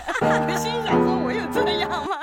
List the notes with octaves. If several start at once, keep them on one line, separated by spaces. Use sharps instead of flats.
D#2 D#3 A#3 D#4
F2 C#3 F3 B3
D#2 C#3 G#3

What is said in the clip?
我心想说，我有这样吗？